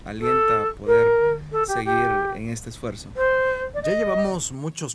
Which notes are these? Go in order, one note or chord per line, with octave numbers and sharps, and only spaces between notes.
A4
A#4
A4
G4
G4
C5
D5
D#5